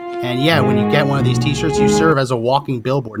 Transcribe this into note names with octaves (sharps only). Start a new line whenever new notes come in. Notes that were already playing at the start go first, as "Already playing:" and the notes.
Already playing: F4
G#2 D#3 G#3 G#4
F#4
B1 A#2 F3
G#4
D#2 C#3 G#3